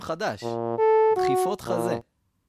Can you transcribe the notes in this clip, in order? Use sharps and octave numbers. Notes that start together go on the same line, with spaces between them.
A#2
A4
F#4
A#2